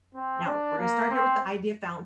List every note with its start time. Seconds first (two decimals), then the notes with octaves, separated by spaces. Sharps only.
0.15 C4
0.47 D4
0.78 A#3
1.10 C4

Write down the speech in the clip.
Now, we're going to start here with the idea fountain.